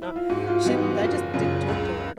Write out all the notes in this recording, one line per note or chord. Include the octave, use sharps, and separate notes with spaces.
E4
F4
G#2 F#4
F4
E3 G3 B3 D#4 F#4
F#4
F#1 F4
F#2 C#3 F4
C#2